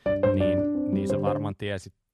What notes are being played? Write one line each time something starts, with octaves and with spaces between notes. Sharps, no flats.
G2 D5
G2 C5
D4 D5
D4
C4
G3
D3 C5
D4 C5